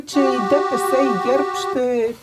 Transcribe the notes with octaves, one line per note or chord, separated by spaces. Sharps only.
F#4 G4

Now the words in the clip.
че и ДПС и ГЕРБ ще